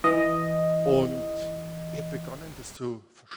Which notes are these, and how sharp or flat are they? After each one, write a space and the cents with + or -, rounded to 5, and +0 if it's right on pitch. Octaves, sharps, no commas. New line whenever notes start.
E3 +0 D#5 +0